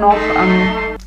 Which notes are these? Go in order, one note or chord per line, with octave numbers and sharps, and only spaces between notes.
A3 D#4 A4 C6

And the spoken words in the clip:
noch ähm,